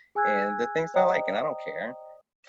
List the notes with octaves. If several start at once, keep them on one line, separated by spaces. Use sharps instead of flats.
G#4 G#5 E6 F#6 G#6
C5 D5 D#5 G5 A#5 D#6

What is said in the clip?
and the things I like, and I don't care.